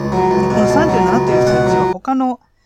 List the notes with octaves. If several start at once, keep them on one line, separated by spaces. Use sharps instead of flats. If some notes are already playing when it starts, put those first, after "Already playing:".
Already playing: C#2
F#3
C#2
B2
C#2 A5
F#3
C#2
B2
C#2 F#5
F#3